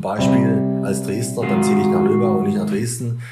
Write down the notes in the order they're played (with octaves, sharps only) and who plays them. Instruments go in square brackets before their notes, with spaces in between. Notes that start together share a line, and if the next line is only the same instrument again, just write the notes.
[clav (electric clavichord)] C3 G3
[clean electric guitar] G#2 D#3 F4 [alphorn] F#4